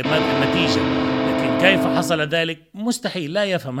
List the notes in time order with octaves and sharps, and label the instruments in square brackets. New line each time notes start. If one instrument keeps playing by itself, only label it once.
[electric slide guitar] C4 D#4 E4 A4